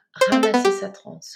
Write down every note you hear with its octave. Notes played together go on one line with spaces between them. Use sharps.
C5
C4
A4
B3
G4